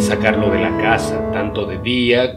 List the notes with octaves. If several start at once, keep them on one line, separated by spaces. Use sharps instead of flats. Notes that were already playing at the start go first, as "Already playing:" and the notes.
Already playing: G#3 B3
A3
E4
D3
A3